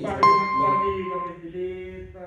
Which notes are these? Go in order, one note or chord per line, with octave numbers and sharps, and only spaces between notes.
C6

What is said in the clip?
Barbie, eso, Barbie, no- Barbie, Barbie estilista.